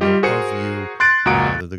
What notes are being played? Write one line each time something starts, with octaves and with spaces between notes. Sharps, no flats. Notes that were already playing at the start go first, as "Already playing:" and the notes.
G3 F4 G4 D#5
F#4 G#4 A#4 C5 C#7
C6 F#6 A6 D7
C#2 A#2 F#4 A#5 D#6 D7